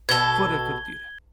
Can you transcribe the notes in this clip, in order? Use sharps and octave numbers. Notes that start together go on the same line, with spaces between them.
B2 A4 G#6 G7